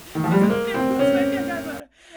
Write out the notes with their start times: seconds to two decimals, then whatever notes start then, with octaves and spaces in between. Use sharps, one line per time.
0.15 D#3
0.24 F3
0.32 G3
0.41 G#3
0.50 A#3
0.74 C4
0.99 C#4